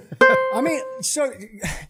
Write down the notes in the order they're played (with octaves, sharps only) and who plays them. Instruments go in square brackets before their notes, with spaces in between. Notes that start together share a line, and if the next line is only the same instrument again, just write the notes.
[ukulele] C5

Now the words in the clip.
I mean, so